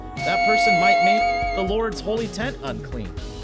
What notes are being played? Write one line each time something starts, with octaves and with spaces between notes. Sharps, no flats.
F5 C#7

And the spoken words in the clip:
that person might make the Lord's holy tent unclean.